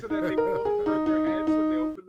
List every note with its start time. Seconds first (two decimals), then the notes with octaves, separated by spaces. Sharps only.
0.10 D#4
0.38 A#4
0.65 G#4
0.86 D#4
1.06 D#4
1.27 D#4
1.47 D#4